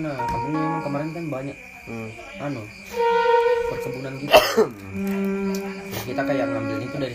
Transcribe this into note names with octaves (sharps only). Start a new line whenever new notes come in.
A#4
C#4
A#4 B4
G3
C#4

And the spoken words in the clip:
nah kampungnya emang kemarin kan banyak. Hmm. anu perkebunan gitu. Kita kayak ngambilnya itu dari